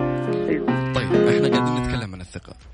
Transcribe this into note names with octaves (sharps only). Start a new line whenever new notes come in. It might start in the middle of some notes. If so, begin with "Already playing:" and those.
Already playing: C3 D4 F4
F3 G#3
C3 C4
F3 G#3
B2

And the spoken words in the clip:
أيوه. طيب إحنا قاعدين نتكلم عن الثقة.